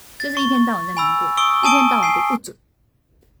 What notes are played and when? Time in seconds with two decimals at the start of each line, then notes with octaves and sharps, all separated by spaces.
0.20 A6
0.37 C#6
0.97 G#5 B5 E6
1.37 C#6 D#6 E6 D7 G7
1.63 G#5 A5 D#6 D7 G7
2.03 G#5 C7